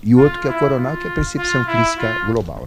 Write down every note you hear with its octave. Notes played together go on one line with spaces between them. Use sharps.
F4
E4
F4
F4
E4
F4